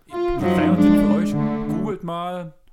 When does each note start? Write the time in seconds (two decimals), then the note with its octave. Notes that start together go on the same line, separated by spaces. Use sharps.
0.12 F4
0.41 F#2 F3 F#3 D#4
0.72 G#3 D4
1.31 D3 A3